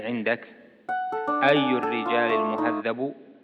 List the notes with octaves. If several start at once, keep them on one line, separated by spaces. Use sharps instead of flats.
F#5
A4
D4
G#5
A4
F4
A3
D#4